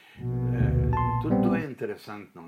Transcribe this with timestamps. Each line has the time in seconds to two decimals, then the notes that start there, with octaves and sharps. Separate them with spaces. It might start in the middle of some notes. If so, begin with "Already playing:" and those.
0.16 A#1 B2
0.59 D2
0.93 A5 C6
1.30 G3 B3 C4